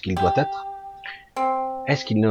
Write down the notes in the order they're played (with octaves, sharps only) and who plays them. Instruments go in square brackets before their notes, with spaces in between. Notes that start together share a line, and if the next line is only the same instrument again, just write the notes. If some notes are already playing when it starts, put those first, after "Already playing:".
[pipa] G4
C4